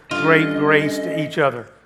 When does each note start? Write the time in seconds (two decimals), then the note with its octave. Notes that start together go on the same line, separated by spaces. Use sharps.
0.11 G2 C#4 F4 A4 D#5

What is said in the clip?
great grace to each other.